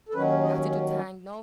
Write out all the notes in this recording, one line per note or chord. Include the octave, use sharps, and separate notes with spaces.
A4
D#2 D#3 F#3 C#4 B4
D#5